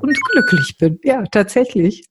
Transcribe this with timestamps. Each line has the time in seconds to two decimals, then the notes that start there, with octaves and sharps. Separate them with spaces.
0.10 A#6
0.16 C#7
0.22 C6
0.28 F#6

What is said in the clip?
Und glücklich bin. Ja, tatsächlich.